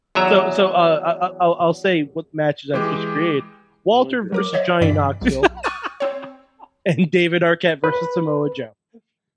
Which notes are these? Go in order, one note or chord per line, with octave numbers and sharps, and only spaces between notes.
E2 F#3 E5 A#5
E3 G#3 G4
F#3 A#4 D6
C5 C#5 D#5 E5
G2 B2 E3 D5 B6
B1
C#6 D#6 F6 F#6 A6 D#7
C4 C#5
B4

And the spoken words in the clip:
So so uh, I, I'll I'll say what matches I've just created. Walter Okay. versus Johnny Knoxville, and David Arquette versus Samoa Joe.